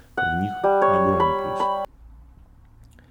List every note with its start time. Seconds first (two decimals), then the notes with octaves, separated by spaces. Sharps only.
0.17 F#5
0.64 G3
0.82 C#5
1.20 B5
1.60 B5